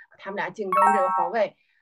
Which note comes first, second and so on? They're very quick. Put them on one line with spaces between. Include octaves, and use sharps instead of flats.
C#6 E6 A#5 G5